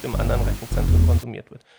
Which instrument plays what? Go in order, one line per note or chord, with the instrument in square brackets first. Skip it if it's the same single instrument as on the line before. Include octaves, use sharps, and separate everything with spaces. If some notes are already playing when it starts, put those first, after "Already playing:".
[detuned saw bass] G1
F1
[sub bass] E2